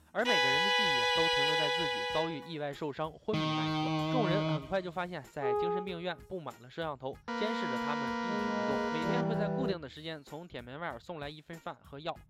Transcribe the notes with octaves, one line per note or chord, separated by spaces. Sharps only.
B4 G#5
D#3
G#4
A#3 B4
G#3
E3 G3